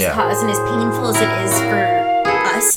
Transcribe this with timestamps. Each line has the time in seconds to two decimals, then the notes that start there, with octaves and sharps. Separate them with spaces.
0.18 F#2 A2 G#4 C5
1.14 A#2 E4 A#4
1.51 F#4 A#4 F5
2.25 G#4 A4 B4 G#5 B5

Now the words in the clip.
Yeah. cause. And as painful as it is for us